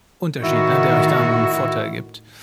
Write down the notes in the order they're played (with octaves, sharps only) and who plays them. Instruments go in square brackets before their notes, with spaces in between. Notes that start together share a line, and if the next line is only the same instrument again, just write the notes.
[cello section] A2 D#3 F#4 [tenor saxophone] E4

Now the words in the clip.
Unterschied, ne, der euch da einen Vorteil gibt.